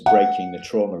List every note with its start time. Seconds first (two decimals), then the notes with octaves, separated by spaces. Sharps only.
0.06 F#5